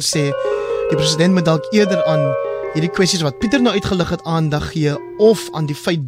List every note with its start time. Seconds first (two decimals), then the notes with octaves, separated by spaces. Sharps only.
0.13 C#5
0.32 C5
0.45 G#4
0.52 A#4
0.70 A#4
0.90 C5
1.80 C#5
1.86 D#5
2.06 C#5
2.25 A#4
2.44 G#4
2.63 G4
3.41 G4
4.95 F4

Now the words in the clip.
sê die president moet dalk eerder aan hierdie kwessies wat Pieter nou uitgelig het aandag gee of aan die feit